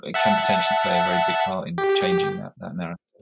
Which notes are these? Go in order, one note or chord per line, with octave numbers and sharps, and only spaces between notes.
E5 F#5 A5
G4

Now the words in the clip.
can potentially play a very big part in changing that, that narrative.